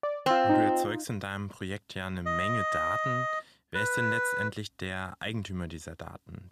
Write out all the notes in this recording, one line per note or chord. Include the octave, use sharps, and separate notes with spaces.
D5
C4 F4 E6
D#4 F4
D#5
B4